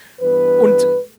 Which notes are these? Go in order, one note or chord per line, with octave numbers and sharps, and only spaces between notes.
G2 E3 B3 B4